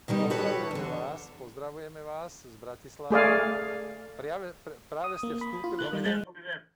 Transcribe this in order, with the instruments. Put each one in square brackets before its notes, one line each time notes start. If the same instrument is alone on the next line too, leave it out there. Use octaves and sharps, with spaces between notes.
[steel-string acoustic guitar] B2 D#3 G3 D#4
F#4 G4 A4 B4 C#5
E2 D3
[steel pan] A3 G#4 D5 F5
[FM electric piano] D#6
A#3
B5
F4
F#6
G3
G#3